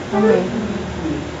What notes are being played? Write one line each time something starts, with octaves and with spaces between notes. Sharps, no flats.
G4
A4
B4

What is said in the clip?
Amém.